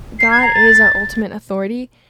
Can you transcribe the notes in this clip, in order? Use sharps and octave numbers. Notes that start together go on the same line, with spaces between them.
C7
G#6
A#5
A6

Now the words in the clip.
God is our ultimate authority.